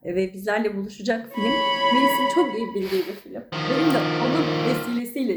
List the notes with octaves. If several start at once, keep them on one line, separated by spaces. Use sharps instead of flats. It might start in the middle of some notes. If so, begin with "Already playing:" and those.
C#5 B5
D#3 F3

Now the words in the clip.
ve bizlerle buluşacak film Melis'in çok iyi bildiği bir film. Benim de onun vesilesiyle